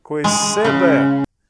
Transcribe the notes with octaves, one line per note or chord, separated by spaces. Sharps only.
G#3
C#3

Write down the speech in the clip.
koji sebe